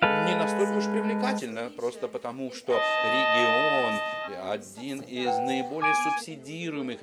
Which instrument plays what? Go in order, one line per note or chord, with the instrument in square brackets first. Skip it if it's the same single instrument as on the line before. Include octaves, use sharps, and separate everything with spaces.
[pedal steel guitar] G#3 A4 B4 F5
[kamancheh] D#5 A5
[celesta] B4 F#5 G5
[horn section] G#5 [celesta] D6 D7